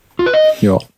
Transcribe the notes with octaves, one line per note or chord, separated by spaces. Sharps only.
F4
B4
D#5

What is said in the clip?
Ja.